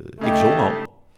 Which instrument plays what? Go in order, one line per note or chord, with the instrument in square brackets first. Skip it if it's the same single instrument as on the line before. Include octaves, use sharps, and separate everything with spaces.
[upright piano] C#3 D#4 G4 [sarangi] A3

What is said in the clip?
ik zong al.